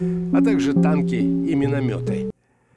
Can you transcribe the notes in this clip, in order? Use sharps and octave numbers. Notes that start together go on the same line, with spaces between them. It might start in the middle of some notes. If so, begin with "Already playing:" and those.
Already playing: F3 F#4
C#4
F3 G4
C#4
B2 G#4
G3 A4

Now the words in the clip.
а также танки и минометы.